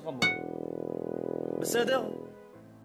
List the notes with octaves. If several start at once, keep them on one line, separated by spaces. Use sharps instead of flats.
E1 F#5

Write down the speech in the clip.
חמור. בסדר?